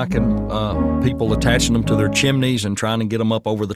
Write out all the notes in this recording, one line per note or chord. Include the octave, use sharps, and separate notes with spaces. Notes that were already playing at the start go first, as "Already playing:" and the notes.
G#1 G#2 G#3 C#4
D#2 D#3 A#3 C#4
A#1 G#2 D#3 C#4
G#2 D#3 C#4